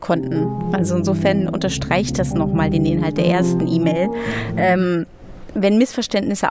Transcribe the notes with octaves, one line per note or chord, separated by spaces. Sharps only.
C3
G#3
F3
G2
E3
C4
A3
C#2
B2
C#2
G3
D2
D3
G#3
F3
C3
F3
C#4
A#3
A2
F3